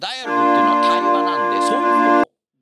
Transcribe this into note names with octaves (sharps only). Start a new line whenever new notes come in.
A#3 D4 F4
A#3 D4 F4
A#3 D4 F4